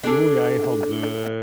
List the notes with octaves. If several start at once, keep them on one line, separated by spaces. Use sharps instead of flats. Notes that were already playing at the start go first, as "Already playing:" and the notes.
D4 G#4 A4